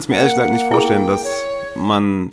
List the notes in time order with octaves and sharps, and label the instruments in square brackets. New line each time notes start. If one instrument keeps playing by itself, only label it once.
[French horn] A#3 [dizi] F#5
[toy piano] E4 G#4 [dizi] G5
[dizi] C#5